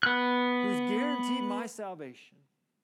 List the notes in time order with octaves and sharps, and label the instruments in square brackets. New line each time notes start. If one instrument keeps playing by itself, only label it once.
[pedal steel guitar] B3 F#6